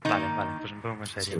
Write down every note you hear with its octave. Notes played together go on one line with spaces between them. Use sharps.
D#3 A#3 D#4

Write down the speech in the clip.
Vale, vale, pues me pongo en serio.